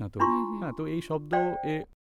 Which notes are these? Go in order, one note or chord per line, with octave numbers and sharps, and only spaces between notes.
D4 E4 F4 C6 C#6
C5 D5 F5 G5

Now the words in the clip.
না তোর। হ্যাঁ তো এই শব্দ এ